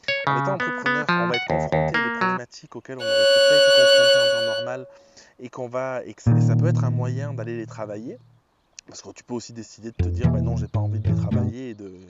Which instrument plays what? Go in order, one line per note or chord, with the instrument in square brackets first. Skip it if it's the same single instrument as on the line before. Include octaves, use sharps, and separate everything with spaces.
[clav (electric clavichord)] C#5
C#3
B3
B3
F3
F#5
D#2
D#2
A#3
F#3
[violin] C#5 F#6
[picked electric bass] A#2 D#3
[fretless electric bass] F2
E2 B2 E3 A#3
G#2
F#2 A2 E3
G2 B2 A3